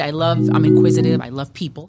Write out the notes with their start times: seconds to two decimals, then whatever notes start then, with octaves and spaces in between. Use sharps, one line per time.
0.19 B2
0.34 G#3 D#4 F#4
0.51 B2
0.66 G#3 D#4 F#4
0.82 B2
0.99 F#3 B3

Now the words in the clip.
I love, I'm inquisitive. I love people.